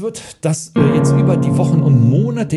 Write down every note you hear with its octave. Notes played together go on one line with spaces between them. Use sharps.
C#3 F3 A#3